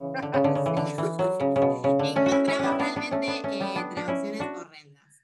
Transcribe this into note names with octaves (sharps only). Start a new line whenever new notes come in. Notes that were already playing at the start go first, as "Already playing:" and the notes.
Already playing: C#3 E3
D3
C#3
D3
C#3
E3
D3
E3
F#3
C#3
C#3
B2
C#3
D3
A3 C#4
F#4
C#4 E4
C#4 E4
G3 B3 C#4
E4
B3 D4
B3 D4
A3 C#4
B3 D4
A3 C#4
G3 B3
B3 D4
D4
C#4 E4
D4 F#4